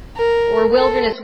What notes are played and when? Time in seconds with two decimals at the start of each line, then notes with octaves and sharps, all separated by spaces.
0.17 A#4
0.76 A4